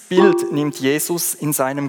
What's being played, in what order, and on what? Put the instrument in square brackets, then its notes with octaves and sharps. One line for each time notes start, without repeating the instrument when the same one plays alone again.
[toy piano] F4 G4 G5 D6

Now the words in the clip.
Bild nimmt Jesus in seinem